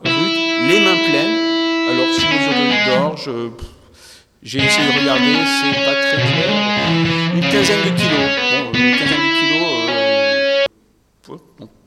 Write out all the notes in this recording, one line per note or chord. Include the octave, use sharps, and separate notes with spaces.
E4
E4
C#4
B3
G#3
G#3
B3
C#4
B3
C#4
C#4
B2
C#3
E3
F#3
G#3
C#3
E3
E3
C#3
C#3
E3
G#3
E4
C#4
B3
B3
C#4
C#4
E4
C#4